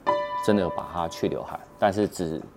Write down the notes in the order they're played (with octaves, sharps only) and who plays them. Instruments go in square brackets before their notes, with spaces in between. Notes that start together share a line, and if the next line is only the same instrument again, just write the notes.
[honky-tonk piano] D5 B5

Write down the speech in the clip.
真的有把它去刘海，但是只